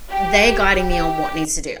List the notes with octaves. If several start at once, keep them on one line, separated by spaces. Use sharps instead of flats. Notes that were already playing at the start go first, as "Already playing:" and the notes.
G4
G4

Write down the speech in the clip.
they're guiding me on what needs to do.